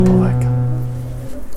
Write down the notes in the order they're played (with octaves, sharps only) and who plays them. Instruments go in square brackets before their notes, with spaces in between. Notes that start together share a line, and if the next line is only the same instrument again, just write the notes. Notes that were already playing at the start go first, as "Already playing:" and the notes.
Already playing: [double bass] B2 [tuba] F#3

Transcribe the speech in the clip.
påverkar.